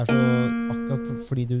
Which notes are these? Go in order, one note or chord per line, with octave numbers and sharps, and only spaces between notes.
A#3